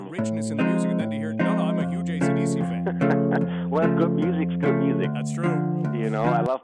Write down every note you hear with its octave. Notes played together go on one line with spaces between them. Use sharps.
A2
F3 G#3 C4 D#4
A2
F3 G#3 C4 D#4
F2
C#3 F3 A3
F2
C#3 F3 A3
F2
C#3 F3 A3
F2
C#3 F3 A3
D2
D3 F3
D2
D3 F3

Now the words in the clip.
richness in the music. And then to hear, no, no, I'm a huge ACDC fan. well, good music's good music. That's true. You know, I love